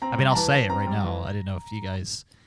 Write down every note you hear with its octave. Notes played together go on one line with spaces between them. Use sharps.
C4 A#5
G3
A#5
E3 A5
E3
C4 A#5
G3
E3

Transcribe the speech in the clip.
I mean, I'll say it right now. I didn't know if you guys